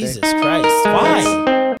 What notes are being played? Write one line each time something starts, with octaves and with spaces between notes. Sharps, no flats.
D#4
D#5
A#4
G#3
D#4
D#5
C4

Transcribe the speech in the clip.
Jesus Christ. Why?